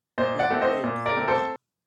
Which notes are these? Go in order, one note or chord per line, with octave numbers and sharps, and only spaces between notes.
A#2 C5 D#5
D5 F#5
A3 C4
C5 D#5
A#2
A#4 D5
A3 C4
A4 C5